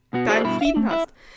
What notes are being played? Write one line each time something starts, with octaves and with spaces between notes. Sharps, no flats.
B2 B3 F#4
E4 F#4 G#4 A4 C5 D5
G2 B2 E4 B5
E5 F5
A3
E4 E5